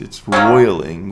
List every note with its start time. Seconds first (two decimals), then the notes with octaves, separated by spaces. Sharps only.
0.32 D#3 F#3 A#3 C#4